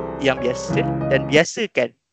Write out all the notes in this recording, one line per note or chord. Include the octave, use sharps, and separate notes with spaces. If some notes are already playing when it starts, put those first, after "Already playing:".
Already playing: C2 C3 E3 G#4 A4 C5
C#5
C#2 C#3 E3
D#5